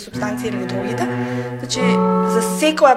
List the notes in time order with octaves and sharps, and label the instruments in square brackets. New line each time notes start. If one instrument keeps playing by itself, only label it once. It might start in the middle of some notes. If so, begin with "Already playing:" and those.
[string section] B2
[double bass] F#3 [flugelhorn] A4